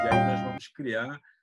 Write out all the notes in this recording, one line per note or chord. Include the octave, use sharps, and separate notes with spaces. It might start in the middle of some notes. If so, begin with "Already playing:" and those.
Already playing: D#5 F5
A#2 G3 C#4 F4 G5